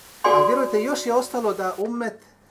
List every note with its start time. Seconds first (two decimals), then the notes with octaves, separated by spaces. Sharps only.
0.24 F#4 A4 D5 G#5 C6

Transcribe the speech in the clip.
Ali vjerujte, još je ostalo da umet